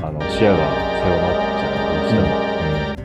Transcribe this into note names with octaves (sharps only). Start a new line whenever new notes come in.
F#2 G#3 G4 A#4 D5